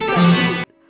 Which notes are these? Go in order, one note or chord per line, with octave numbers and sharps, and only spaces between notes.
A4
G4
F3
F#4
B3